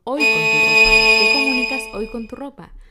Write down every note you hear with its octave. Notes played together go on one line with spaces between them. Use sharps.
A3 D#7